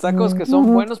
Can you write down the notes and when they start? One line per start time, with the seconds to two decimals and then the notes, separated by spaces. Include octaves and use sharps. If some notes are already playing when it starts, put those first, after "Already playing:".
0.05 F#3
0.47 C4
0.52 C#4
0.64 A3
0.68 A#3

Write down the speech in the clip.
tacos que son buenos